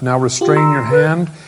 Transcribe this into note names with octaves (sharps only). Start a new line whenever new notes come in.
F4 G4
A#5 C6 E6
B4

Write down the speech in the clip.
Now restrain your hand.